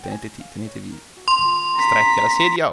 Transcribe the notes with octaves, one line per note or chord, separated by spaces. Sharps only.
C6
A#5 B6